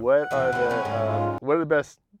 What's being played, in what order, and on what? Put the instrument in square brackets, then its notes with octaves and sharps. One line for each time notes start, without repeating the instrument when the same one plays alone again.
[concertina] F#5
[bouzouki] B2 D3 E3
[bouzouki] A2 B4 [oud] C4 F#4
[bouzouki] F#3 C#4 G#5
[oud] G#2 D3
[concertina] G#3 F4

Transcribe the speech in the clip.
What are the uh, what are the best